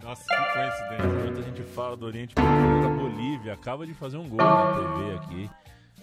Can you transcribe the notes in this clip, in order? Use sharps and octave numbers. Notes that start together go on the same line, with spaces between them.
D5 F5 F6
F#2 B2
D2 A#2 D3 B3
D#3 F#3 E4 A5 C#6 D6